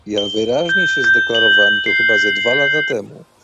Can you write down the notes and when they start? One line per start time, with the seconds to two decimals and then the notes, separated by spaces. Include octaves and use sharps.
0.18 G7
0.69 G6
1.04 G6
1.35 F#7
1.86 C7